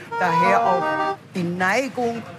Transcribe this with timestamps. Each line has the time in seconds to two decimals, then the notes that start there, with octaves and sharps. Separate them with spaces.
0.11 A#4
0.27 B4
0.44 A#3
0.65 G4
0.81 D#4
0.99 G4